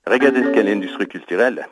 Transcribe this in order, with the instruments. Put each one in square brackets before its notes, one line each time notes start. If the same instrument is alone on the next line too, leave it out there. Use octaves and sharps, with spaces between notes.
[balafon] B3 C#4 G4
C#4 A4 C#5